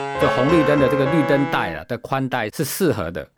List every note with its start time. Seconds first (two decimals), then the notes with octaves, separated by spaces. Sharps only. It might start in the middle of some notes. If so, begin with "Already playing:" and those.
Already playing: C#3
0.15 C5
0.21 A3 C#5
0.49 D2 C5
0.78 G3 C5
1.05 E3 C#5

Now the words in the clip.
就红绿灯的这个绿灯带啊的宽带是适合的。